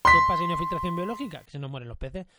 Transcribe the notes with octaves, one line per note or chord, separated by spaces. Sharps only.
C6 B6